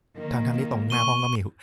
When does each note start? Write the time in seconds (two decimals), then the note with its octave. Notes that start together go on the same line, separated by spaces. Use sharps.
0.17 D#3 F3 A#3
0.90 C#6 D#7 G7